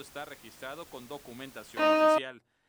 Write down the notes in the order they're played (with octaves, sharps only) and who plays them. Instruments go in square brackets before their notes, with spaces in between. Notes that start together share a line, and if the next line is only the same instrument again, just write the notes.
[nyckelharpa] D#4